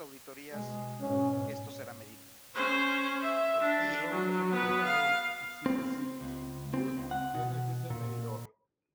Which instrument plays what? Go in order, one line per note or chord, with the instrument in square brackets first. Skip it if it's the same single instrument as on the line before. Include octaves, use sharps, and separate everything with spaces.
[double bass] B2 G#3
[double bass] G#2 B2 [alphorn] C#4
[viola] C#4 C5
E5
D4
F#3
B3 B4
F5
[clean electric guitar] C4
C#2
C4
C#2
F#5
B2
A#2